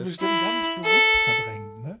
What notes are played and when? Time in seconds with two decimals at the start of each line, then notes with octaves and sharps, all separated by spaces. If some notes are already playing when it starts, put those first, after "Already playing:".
0.20 E4
0.85 A4